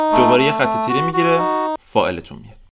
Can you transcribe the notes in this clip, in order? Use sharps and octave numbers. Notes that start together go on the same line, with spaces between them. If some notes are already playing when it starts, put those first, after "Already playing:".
Already playing: D#4
A3
A3
A3
F#4
F#4
D#4